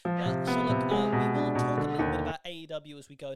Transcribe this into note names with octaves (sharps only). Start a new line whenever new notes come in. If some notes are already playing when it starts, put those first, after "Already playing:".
F3
C3
B3
C3
G#3
B2
D4
B2
D3
D#2